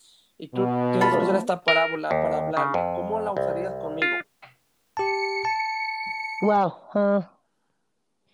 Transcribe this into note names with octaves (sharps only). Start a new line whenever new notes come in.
B2
F4 A4 B5
A#4
D#2
C#3
F2
C2
F4
G4 A5 C#7
A5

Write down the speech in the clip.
y tú tienes que usar esta parábola para hablarme, ¿cómo la usarías conmigo? Wow.